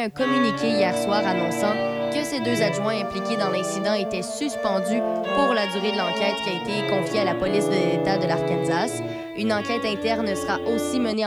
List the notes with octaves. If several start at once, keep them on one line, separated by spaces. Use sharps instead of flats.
D3
C#3 C#4
C#3
A#2 D3 D4
E4
G4
E4
C#3
A#2 D3 E4
C#3 E3
C#3 D5
G3 A#3
G3 A#3
D3
C#3 E3
E3 G3
A3
A#3
A3
A#3
A3
A#3
A3
A#3 D5
A3
A#3
F3 A3
G3 A#3 C#5
C#4 A#4
G3 A#3
A#3
A3 C#4
A3 C#4
E3
A#2 D3
D3
C#3 E4
F3
E3
A#2 D3 C#4
C#3 E3 D4
E4
C#3
A#2 D3
A2
F2
G2 C#4
E2
F2 D4
C#4
D4